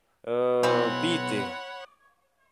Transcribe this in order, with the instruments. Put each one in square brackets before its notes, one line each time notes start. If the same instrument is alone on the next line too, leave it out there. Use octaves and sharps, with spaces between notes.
[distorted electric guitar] B1 [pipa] E3 C4 [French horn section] B3 [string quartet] C#5 F#5 B5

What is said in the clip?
Peter.